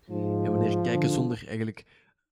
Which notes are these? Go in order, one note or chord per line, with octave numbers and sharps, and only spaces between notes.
G#2 F3
D3